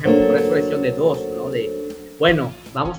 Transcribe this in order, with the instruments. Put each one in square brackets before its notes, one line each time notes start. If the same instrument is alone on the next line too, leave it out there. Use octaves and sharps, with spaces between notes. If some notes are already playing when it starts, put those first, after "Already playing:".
[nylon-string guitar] F#3 A#3 [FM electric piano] D4 A4 C5